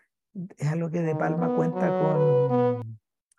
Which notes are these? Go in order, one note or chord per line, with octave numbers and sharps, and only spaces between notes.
D#3
B3
F#3
B4
B3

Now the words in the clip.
Es algo que De Palma cuenta con,